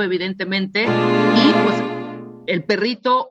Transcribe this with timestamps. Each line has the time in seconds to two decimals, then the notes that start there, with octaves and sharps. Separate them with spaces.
0.84 B2 G#3 A3 D4 F4